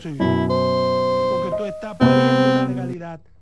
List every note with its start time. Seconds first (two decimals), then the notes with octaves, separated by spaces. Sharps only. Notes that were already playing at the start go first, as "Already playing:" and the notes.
0.20 F#2 B2 E4
0.50 C5
1.52 D#5
2.01 C3 B3 C4